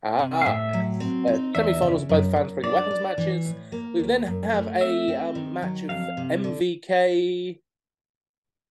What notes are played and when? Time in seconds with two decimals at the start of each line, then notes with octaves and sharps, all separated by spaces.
0.19 C3
0.42 F5
0.46 A2 E5
0.73 F#3
1.00 C4
1.27 D#4
1.55 E2 E5
1.82 C#3
2.09 F#2
2.36 F#2
2.63 D4 D5
2.91 D4
3.18 E3
3.45 A2
3.72 A#3
3.99 D#2
4.26 F#2
4.54 A3
4.81 C4 E5
5.08 C4
5.35 D#3
5.62 F#3
5.89 F2 F5
6.17 C3
6.44 D3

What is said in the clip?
Ah, yes. uh, semi-finals are both fans bring the weapons matches. We then have a um, match of MVK.